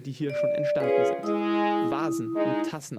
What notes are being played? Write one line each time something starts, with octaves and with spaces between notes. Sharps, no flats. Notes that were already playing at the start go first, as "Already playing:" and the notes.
D5
C#4 F4 G#4 B4 C#5
G#3 E4 D#6
G#3 D#4